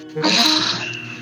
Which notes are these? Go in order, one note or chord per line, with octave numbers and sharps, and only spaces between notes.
D#3
D#4
F#3
A#3
D#4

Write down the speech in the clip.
哎呀，